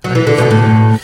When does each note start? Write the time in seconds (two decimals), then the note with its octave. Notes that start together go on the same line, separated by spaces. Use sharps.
0.04 F#3
0.15 E3
0.27 D3
0.38 B2
0.51 A2